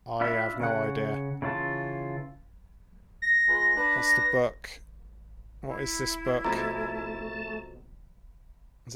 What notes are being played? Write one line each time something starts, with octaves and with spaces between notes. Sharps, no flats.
D4 F4 E5 B5
C#3 F#5
C#3 E3 F4 A5
A#6
G#3 F4 B4
D4 B4
E4
F2 B2 A3 A5 A#5